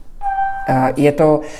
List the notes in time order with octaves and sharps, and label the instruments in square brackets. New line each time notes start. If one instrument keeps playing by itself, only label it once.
[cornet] G5